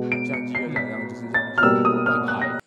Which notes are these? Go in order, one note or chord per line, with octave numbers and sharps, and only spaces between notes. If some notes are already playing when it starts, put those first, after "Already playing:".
Already playing: B2 G#3 B3
D7
C#7
C7
B6
A6
F6
B2 G3 A#3 E6
D#6
F6
F#6
A#6